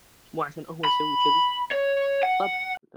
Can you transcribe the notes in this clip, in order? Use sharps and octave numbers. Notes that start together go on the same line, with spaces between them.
B5
C#5
F#5